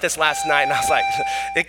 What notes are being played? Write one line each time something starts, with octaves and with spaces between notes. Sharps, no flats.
G5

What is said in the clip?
this last night and I was like, it